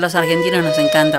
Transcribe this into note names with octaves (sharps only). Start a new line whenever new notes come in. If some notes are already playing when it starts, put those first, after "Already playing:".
B4
D#5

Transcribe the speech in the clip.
los argentinos nos encanta